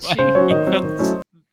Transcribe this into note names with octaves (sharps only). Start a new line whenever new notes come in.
C#3 C5
F#3 C#4 F#4 C#5
D#3 D#5
F#3 C4 F#4
D#3
F#3 A3 C#4 E4